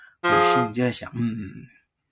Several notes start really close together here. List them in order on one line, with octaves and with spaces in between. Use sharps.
F3 F4 G#4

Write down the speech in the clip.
我心里就在想，嗯